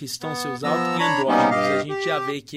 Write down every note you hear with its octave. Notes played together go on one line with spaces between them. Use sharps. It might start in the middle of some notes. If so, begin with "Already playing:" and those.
B3
F3 B3 A#5 E6
D4 C#5 A#5 B5
C3 G3 A#3 B3 C#4 D#4
G2 G4 D#5 F5
G4